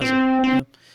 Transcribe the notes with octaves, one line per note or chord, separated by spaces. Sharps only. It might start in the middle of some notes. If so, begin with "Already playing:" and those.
C4
C4